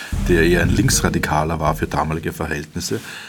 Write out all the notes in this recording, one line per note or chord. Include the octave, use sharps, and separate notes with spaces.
E1 G3
B2 G#3
A2
D#3
D#3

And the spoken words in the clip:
der eher ein Linksradikaler war für damalige Verhältnisse,